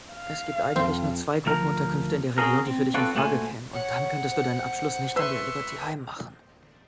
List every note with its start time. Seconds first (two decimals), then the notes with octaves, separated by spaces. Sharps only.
0.13 F5
0.76 F2 C4
1.46 D2 F3 A#4
2.38 C4 C#4 F4 F#4 G#4 A#4
2.67 C4
2.94 C4 D4 F4 F#4 A4 B4
3.15 A#2 A3 F#4 C5 C#5 G#5
3.73 C#5 F#5
4.31 C5
5.16 B4 E5 C6 C#6